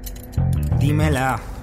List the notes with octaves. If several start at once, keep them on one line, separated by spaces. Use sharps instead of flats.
F1
D2
D#1
G#2
E2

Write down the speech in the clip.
Dímela.